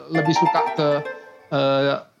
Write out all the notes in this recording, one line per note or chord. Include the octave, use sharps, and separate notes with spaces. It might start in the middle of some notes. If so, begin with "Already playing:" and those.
G4 A#4 D5 F5
F5 A5
E4 G5 A#5
F5 A5
G4 A#4 G5 A#5
E5 G5
D4 C5 E5
D5
A4
C5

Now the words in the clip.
lebih suka ke uh,